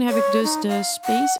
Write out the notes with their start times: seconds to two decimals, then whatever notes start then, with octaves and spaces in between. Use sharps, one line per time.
0.09 C#5
0.44 D#4
0.69 F5
1.05 F#5